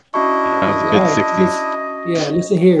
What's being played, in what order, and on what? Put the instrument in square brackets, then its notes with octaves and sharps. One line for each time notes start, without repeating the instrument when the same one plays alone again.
[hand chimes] C#4 F#4 C#6 [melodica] D4 E4 [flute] D#5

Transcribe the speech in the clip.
That was mid 60s. listen- Yeah, listen here,